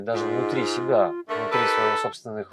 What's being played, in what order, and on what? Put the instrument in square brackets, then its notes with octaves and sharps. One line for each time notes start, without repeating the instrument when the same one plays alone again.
[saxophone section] G#2 [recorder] F4
[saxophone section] D3 A3 [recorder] A#4
[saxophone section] D#4 G4 B4 [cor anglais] A4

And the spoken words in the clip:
даже внутри себя, внутри своих собственных